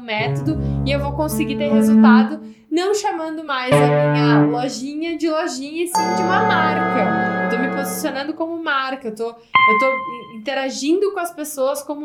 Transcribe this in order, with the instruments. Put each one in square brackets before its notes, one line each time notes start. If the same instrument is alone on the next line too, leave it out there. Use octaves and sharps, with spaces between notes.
[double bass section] C#3
C#2
A3
A3
[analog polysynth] D3
[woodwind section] C2 F#3 G#4 [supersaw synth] A2 [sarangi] F#5 [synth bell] A5
[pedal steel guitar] C6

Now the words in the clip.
método e eu vou conseguir ter resultado, não chamando mais a minha lojinha de lojinha e sim de uma marca. Eu tô me posicionando como marca, eu tô, eu tô interagindo com as pessoas como